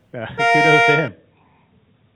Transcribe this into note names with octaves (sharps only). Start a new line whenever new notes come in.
A#4 F5